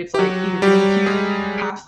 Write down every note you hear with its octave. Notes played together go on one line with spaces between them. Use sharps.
G4
F#3 F#4
G3 G4
G#3 G#4